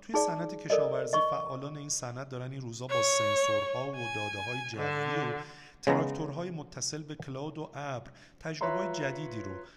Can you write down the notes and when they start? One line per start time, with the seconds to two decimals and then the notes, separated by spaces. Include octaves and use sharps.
0.14 D#4 G#4 D5
0.70 A4 A#4 D5 D#5
1.13 D#5 C#6
2.90 C#5
3.95 G#5
4.76 D3
5.87 C#3 G#3 B3 A#5
8.61 F4 B4 C#5 E5 A#5 C6